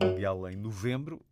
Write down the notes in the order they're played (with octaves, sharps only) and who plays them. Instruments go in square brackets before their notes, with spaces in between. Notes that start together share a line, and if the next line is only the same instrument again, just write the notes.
[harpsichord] F#2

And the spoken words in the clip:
Mundial em novembro,